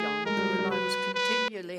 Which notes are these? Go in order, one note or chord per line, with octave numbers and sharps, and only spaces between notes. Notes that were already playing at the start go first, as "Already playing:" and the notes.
Already playing: A3 G#4
G#3 A#4
G3
F#3
G3
F#3 B4
B4